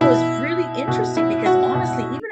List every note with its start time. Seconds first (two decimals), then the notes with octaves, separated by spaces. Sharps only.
0.01 B2 E4
0.88 B2 F#4
1.17 E4
1.46 F#4
1.74 B2